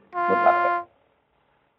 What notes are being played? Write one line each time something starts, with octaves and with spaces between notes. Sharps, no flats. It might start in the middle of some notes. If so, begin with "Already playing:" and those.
F4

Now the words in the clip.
mutafe.